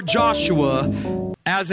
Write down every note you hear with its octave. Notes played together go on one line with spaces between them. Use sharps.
E5
D2 D5
E3
C#3
G#1
F#3